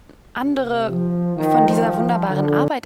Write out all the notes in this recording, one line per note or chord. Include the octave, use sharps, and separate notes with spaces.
C3
F3
D#3
F3
F3
D3